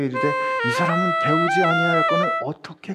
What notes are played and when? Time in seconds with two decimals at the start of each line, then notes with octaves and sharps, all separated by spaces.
0.15 C5
0.60 A#4
0.75 C5
0.89 E5
1.48 G5
1.64 E5
1.71 F5
1.94 E5
2.09 D5
2.24 E5